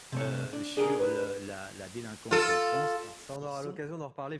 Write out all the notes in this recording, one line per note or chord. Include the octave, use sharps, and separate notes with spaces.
C3 A3 C#5
D4
D4 G4 G#4 A#4
B4
F4 A4